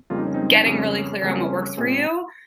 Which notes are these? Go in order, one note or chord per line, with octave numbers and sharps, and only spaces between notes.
F2 C#3 G3 A#3 F4
D#4
C#4
C4 D#4
F2 C#3 G3 A#3 C#4
F2 C#3 G3 A#3 C#4
A#2 G#3 C4